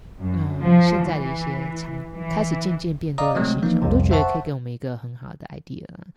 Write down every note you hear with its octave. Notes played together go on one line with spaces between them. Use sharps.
F#2
F3
E3
E3
D5 D#5 F5 A#5 D6 D#6
C3 F#3 G#3 A3 C4
E3 F3 A#3 D#4
C2 F2 C3
C5 E5 F#5 A5 C#6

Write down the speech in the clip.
嗯、呃，现在的一些常开始渐渐变多的现象，我都觉得可以给我们一个很好的 idea 啦。